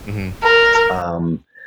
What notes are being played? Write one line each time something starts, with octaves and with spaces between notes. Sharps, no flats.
A#4